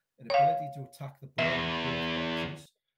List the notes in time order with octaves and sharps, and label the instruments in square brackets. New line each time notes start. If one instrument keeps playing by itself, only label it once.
[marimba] C#5 F5
[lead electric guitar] E2 [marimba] E5